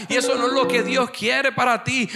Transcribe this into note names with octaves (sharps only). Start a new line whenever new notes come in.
C#4 C#5
B4
C#4 B4
F4
F#3 B4
G#4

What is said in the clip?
Y eso no es lo que Dios quiere para ti.